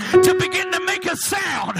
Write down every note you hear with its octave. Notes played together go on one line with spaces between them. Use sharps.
F#4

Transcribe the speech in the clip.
to begin to make a sound.